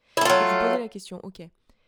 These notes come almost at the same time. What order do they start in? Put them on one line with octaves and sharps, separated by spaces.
E4 A3 F4 F#3